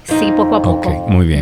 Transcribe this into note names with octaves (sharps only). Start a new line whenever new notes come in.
F2 D#4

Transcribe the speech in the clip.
Sí, poco a poco. Ok, muy bien.